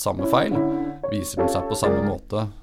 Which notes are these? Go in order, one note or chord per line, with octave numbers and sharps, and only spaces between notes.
C#4 E4
D3 C#4 E4
C#5
C#4 F4 G4 A4 C#5
C#2 G#4 A#4 D5 A6